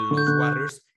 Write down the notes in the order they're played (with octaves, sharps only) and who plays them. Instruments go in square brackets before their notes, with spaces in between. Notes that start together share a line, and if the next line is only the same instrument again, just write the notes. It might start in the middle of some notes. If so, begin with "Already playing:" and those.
Already playing: [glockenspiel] C#6
[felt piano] D3
[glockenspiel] G6
[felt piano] D3 [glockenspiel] F#6